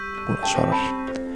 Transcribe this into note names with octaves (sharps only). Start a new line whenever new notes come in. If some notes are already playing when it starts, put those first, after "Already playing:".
Already playing: C#6 E6 G6 B6 D#7
G5 A5
A5 B5